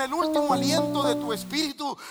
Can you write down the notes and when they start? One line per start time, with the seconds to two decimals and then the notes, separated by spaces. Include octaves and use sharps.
0.22 D#4
0.36 D4
0.50 B2 F#3 C#4
0.78 D4
1.04 D4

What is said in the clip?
el último aliento de tu espíritu.